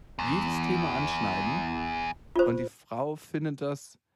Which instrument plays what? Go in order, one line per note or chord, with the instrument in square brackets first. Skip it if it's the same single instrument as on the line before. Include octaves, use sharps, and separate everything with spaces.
[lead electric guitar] E2
[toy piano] F4 C5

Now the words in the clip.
jedes Thema anschneiden und die Frau findet das